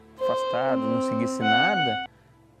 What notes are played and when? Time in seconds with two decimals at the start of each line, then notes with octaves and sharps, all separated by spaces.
0.19 C5
0.69 C4
1.41 F#5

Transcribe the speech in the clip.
afastado, não seguisse nada,